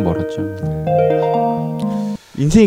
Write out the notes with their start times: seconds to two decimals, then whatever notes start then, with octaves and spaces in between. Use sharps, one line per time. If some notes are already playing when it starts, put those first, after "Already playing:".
Already playing: D#4 A#4 D#5
0.16 D#4
0.39 D#4
0.63 D#3
0.87 D#3 C5 F5
0.98 A#4 D#5
1.10 D#4 C5 F5
1.22 F5 A#5
1.34 A#3 F5 A#5
1.57 D#3
1.82 G#3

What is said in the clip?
멀었죠. 네. 인생이